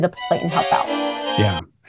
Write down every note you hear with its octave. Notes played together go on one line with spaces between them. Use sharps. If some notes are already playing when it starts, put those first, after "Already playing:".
F#5 B5
G4 C#5 D#5 F5 F#5 G#5
A#3 D4 E4 G#4 B4 G5
A#3 A#4 C5 G#5 G6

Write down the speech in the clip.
the plate and help out. Yeah.